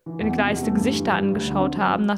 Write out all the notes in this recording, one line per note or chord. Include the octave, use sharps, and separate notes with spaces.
E3
E2
C3
E2
A3
G2
E3
G2
G3
D2
D3
C4
F#3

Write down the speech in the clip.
geleiste Gesichter angeschaut haben nach